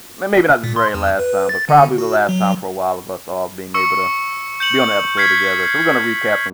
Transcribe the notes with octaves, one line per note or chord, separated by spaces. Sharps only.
A#2
C6
E2
B4
A6
D3
F#4
F#3
C#6 E6 C#7
G6 C#7 F#7
F6 G6 G#6 B6 C7